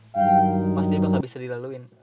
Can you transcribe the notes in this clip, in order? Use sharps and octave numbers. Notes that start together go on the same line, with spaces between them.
G2 D#3 F#3 F5 G5